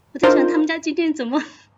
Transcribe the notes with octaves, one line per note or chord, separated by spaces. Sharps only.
D4 D#4 F4 A#4 C5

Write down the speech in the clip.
我在想，他们家今天怎么